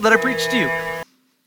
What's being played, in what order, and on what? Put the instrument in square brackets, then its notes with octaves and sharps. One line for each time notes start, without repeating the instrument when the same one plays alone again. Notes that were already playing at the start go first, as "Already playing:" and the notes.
[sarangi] E3 [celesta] A#4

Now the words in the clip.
that I preached to you,